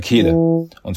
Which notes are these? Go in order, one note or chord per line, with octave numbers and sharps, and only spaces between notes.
E3